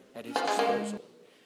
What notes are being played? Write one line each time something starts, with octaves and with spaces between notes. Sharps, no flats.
C#4
F3
G#3
G#3 A#3